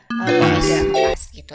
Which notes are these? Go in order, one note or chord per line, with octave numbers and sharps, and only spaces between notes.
A#3
D4 F4 B4
D#3 A3 D#4
G4
F#4 A4 C5 E5 G5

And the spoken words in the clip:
uh, ngepas. beda ngepas gitu.